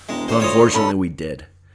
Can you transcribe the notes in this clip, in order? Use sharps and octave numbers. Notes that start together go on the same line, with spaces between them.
E1 G#3
D2 C#4 C5
F4 C#5 D#5
C#4 A4 A5 B5